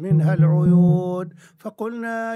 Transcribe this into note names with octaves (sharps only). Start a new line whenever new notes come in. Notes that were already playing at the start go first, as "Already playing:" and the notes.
D#3
D#3
F3
D#3